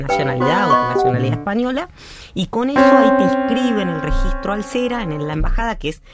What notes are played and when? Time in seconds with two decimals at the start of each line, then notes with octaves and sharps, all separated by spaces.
0.09 G2 B4 G5
0.40 B3 F#4 C5
0.70 D#5 C#6
0.95 G4 F#5
1.14 A#2 D3
2.76 C4 C#4